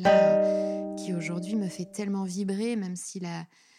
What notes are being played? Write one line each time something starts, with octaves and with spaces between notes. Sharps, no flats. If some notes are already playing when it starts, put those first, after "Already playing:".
G3 D#4